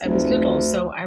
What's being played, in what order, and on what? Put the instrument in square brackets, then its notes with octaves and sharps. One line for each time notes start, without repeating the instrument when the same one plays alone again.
[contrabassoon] F1 [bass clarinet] D2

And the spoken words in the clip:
I was little, so I